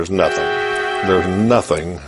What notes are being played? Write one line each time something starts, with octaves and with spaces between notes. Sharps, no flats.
F#4 G#4 E5 G5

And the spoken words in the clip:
is nothing. There's nothing